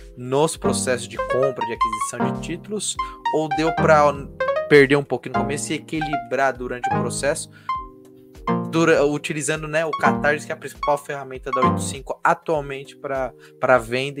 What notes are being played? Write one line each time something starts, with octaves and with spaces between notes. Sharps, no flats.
G2 G3 A#3
C5
C#5
D#5
A#5
C6
C6
C#6
C3 G3 A#3
C6
A#5
G5
F5
F2 D#3 G3 G5
C5
C#5
D#5
A#2 G#3 F5
G5
F5
G5
G#2 D#3 G#3 G#5
C6
A#2 F3 A#3 C6
C#6
A#2 G3 A#3 C6
C#6
C#6
G2 F3 A#3 C6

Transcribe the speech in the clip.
nos processos de compra, de aquisição de títulos, ou deu para perder um pouquinho no começo e equilibrar durante o processo, dura, utilizando né, o Catarse, que é a principal ferramenta da 85 atualmente para venda